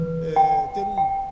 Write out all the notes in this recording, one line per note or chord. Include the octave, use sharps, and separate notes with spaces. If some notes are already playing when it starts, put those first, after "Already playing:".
Already playing: E3 B4
G5
G5